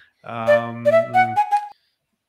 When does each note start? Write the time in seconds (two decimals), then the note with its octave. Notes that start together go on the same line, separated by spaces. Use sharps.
0.47 D5
0.86 D5
0.92 E5
1.14 F#5
1.36 G#5
1.51 G#5